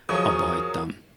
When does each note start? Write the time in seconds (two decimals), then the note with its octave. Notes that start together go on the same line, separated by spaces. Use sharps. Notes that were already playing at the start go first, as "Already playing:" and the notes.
0.09 F3 F#3 G#4 A#4 C#5 C#6 D#6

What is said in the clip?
abba hagytam.